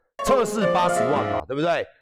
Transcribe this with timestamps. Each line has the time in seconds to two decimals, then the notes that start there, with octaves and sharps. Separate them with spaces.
0.19 C#5
0.27 G#3 C5
0.44 G#3
0.61 F3 D5
0.78 F3 D#5
0.89 F5
0.96 G#3 E5
1.13 G#2